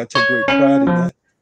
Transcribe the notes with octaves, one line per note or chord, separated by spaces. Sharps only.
C#5
C#4
F3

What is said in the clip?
I take great pride in that.